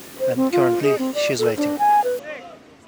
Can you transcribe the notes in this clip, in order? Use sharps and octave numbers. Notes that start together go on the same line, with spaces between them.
C5
C4
F4
G#4
C4
D5
A4
D4
G#5
B4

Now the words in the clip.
and currently she's waiting.